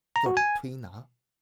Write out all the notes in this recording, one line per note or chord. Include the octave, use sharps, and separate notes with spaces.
A#5
F#4
G#5